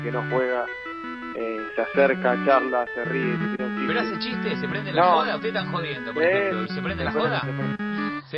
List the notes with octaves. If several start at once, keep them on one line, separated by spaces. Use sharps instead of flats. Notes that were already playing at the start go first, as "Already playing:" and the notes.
Already playing: D3
F#4
B4
F#4
B4
E4
B3
E4
E4
G#4
D5
F#3
F#3
D4
A4
A4
A4
E3
G#3
G#3
G#3
E4
A3
A3
F#3
B3
D3
B3
G#3
C#4
F#3
D3
G#4
B3
B4
E4
F#3
F#3
E2
A3
C#3
C#3
G#3
G#3
D4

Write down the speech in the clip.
que no juega, eh, se acerca, charla, se ríe, te tira un chiste. ¿Pero hace chiste? ¿Se prende la No. joda? ¿Ustedes están jodiendo, por Sí, ejemplo? ¿Y se prende se la prende, joda? Se prende, ¿Sí?